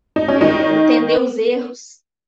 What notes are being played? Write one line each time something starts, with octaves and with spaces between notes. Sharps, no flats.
D#4
C#4
D#3 D#4